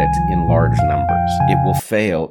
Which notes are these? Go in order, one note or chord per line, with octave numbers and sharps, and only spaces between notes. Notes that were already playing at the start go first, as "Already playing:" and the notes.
Already playing: C2 D#3 G#5
F3
A#2
F2 F5
F3 G5
C#3 G#5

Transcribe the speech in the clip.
it in large numbers. It will fail